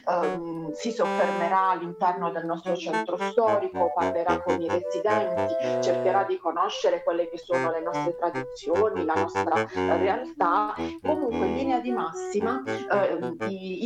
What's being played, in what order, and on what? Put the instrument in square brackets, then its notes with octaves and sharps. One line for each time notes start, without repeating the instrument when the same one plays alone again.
[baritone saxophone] F#3
[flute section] B4 D5
A4
B4
[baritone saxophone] G3 [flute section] C5
[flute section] C5
A4
B4
A4
F#4
G4
E4
[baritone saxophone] F#3 [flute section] E4
[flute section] F#4
E4
[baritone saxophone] A3 [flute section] F#4
[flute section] E4
A4
[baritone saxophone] G3
[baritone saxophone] A2 [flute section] E5 G5
[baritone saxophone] F#2 [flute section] D5 F#5
[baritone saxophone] F#2 [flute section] C5 E5
[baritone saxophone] E2 [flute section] C5
[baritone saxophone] F#2
[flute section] C5
[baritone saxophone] G2
[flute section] B4 D5
[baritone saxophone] A2 [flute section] C5 E5
[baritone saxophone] G2
B2
[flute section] C5
D5
C5
B4
[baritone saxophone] C3 [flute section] C5
[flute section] B4 D5
[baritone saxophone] D3
[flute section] B4
C5
[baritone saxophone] C3 [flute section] B4
[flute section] G4
[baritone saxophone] G2
[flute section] A4
[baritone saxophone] F#2
[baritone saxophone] G2 [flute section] F#4
[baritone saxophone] G2
[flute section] E4
[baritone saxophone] A2
[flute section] F#4
[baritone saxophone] F#2
[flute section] E4
D4
E4
D4
[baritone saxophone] E2 [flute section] E4
[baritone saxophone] F#2 [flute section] F#4
[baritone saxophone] E2 [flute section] D4
[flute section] E4
F#4
F#4
[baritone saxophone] F#2 [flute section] G4
[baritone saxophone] A2 [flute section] G4
[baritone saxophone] C3
B2
A2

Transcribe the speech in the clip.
ehm, si soffermerà all'interno del nostro centro storico, parlerà con i residenti, cercherà di conoscere quelle che sono le nostre tradizioni, la nostra eh, realtà. Comunque in linea di massima ehm, i,